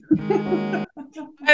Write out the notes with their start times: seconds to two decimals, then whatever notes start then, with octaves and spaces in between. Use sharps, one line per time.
0.18 D#3 G#3
0.46 A#3 C#4 F#4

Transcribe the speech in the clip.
I